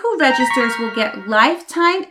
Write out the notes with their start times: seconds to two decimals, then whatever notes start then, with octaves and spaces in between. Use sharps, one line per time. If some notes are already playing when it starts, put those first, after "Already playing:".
0.20 G6
0.30 A#5
0.40 B6
0.50 C#6
0.61 F6